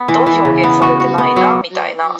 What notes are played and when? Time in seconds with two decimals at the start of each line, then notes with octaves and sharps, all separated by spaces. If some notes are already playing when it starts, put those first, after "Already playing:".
Already playing: B3
0.08 E3
0.26 E3
0.45 C#3
0.63 B3
0.82 F#4
1.00 F#4
1.18 B3
1.36 F#3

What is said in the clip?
とは表現されてないなうんみたいうんな。